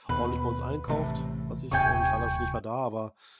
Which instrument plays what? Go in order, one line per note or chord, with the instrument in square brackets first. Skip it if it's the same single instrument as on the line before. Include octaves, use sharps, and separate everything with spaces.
[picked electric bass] D#2 B2 [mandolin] B4
[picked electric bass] A1 C3 A3
[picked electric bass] D#1 D#2 C3 [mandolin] G5 G#5 C#6